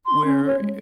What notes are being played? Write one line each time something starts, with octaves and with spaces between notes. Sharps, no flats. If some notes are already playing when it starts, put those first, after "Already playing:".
C6
C#4
C#5
G#3